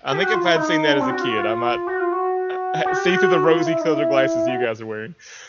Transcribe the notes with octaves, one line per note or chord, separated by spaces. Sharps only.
G4
F#4
F4
E4
D#4
D4
C4
F#4
F4
F#4
F4
F#4
F4
F#4
F#4
G4
F#4
E4
F4
E4
D#4
E4
F#4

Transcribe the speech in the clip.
I think if I had seen that as a kid, I might see through the rosy colored glasses you guys are wearing.